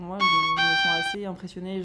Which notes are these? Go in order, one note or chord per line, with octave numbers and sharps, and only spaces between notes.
C#6
G5